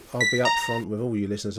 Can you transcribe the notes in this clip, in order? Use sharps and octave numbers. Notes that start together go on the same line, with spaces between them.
B6
A#5